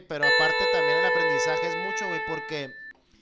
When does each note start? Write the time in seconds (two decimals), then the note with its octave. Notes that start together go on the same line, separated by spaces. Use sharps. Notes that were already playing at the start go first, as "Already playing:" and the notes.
0.23 A4 B4 A6